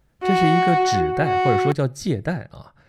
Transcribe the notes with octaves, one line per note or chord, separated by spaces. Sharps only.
F#4
F#4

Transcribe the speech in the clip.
这是一个指代，或者说叫借代啊。